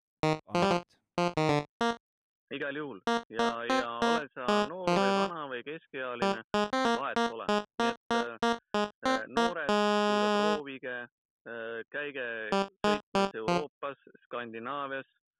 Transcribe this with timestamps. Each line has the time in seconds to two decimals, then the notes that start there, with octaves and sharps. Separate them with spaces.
0.23 D#3
0.55 F3
0.62 G3
0.71 F3
1.18 F3
1.37 D#3
1.49 D3
1.81 A#3
3.07 A#3
3.39 A#3
3.70 C4
4.02 A#3
4.48 G#3
4.87 F3
4.96 G3
6.22 G3
6.54 G#3
6.73 C4
6.85 A#3
7.16 A#3
7.48 G#3
7.80 A#3
8.11 A#3
8.42 A#3
8.74 G#3
9.06 C4
9.37 A#3
9.69 G#3
12.52 G3
12.84 G#3
13.15 G3
13.48 F3